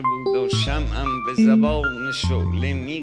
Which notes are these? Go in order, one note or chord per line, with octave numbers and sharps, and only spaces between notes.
C6
G4
A2
A1
D6
A3
A#1
F6
F2
F2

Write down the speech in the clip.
بود و شمعم به زبان شعله می